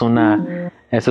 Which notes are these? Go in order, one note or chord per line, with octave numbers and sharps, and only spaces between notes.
D#4
F3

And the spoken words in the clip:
una, esa